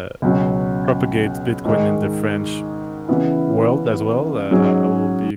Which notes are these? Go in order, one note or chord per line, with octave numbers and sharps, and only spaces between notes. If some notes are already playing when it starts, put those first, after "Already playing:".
C#2 B2 F#3 C#4
G#2 D#3 G#3
C#3 E3 B3 E4
G#2 F#3 C#4 G#4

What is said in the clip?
propagate Bitcoin in the French world as well, I will be